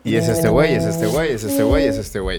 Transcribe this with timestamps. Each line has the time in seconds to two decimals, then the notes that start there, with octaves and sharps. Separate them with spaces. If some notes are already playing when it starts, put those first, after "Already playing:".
0.12 E3
1.45 C#4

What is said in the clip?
Y es, este güey, es este güey, es este güey, es este güey.